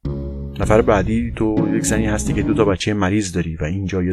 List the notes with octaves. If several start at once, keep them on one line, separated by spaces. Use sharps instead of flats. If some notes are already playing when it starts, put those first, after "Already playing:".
C#2
D1 B1
D#3 F3 C#4
B1 G#3
G#1 C#2 C3 D#3
D#1 D#3 D4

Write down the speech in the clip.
نفر بعدی تو یک زنی هستی که دو تا بچه مریض داری و اینجا یه